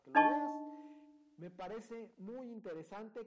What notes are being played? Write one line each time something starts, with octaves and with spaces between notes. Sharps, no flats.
D4 D#4 D#5 A5 C#6